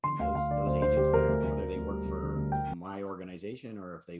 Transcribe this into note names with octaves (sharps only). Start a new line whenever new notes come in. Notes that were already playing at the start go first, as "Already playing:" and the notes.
D3 C6
D2 F5
D2 F5
D3 D5
D2 C5
D2 C5
D2 G4
D2 A#4
D2
D2
D2
D2
G3
D2
D3
D2
G5